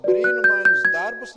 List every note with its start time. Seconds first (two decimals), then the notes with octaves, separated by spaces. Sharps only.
0.04 F#4 B4 D5
0.24 F#6
0.44 G6
0.65 G6
0.85 G#6